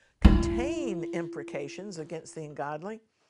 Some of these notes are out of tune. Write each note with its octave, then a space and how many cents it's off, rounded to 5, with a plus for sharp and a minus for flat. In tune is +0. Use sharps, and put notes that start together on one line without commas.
E4 +45